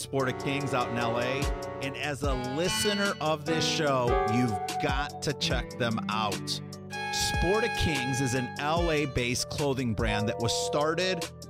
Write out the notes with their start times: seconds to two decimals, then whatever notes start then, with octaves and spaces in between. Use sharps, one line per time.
0.19 G2 C#3 F#3
2.28 G#3
2.64 A3 F#6
3.48 D#3 B3
4.08 G4 G#4 C#5 F#5
5.40 E3
5.74 G3
6.28 D3
6.92 A4 G#5
8.79 D5
10.07 B4 F5 A#5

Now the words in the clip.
Sport of Kings out in LA. And as a listener of this show, you've got to check them out. Sport of Kings is an LA based clothing brand that was started